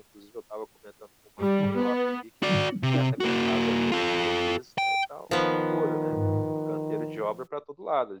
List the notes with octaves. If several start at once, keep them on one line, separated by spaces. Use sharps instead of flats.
G3
B3
F#4 D5
C3
A#3 F#4
F4 A4
G5
D#3 F3 B3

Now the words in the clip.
Inclusive eu estava comentando com o Marcão em off aqui que perto da minha casa ali né, em Perdiz é, tá uma loucura, né? Uhum. Canteiro de obra para todo lado.